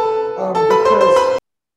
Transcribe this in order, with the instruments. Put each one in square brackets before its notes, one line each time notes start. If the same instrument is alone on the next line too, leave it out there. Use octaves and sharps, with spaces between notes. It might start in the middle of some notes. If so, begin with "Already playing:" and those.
Already playing: [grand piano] A4 B4 A5
A4 A5
B4 B5
C5 C6
C5 C6
B4 B5